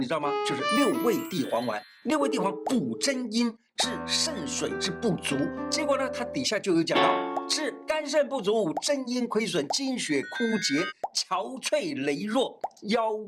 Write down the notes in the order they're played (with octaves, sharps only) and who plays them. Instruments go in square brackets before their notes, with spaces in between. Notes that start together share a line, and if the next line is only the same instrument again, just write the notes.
[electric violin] G#4
D5
E4
[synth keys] D#4 G#4 A4
[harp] E2
G4
C4
D4
[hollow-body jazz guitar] C#4 F4 F#4 A4 C#5
[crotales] A#6
F#6
G6 C7
G#6 C7
C#7
D#6 F#7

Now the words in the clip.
你知道吗？就是六味地黄丸。六味地黄补真阴。治肾水之不足，结果呢，它底下就有讲到治肝肾不足、真阴亏损、精血枯竭、憔悴羸弱、腰